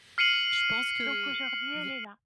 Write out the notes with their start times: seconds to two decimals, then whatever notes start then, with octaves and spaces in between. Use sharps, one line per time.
0.18 F6 C7 C#7 D#7 F#7